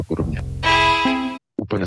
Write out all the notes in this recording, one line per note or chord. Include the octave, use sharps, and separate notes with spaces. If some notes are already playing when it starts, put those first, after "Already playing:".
F1 C2
E4 G#4
C4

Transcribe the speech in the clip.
a podobně. Úplně